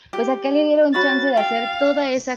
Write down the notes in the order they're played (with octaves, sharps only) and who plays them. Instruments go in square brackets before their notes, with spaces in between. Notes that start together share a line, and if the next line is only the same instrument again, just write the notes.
[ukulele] G4
[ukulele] C#4 F#4 B5 [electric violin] A6
[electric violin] F5 [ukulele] G5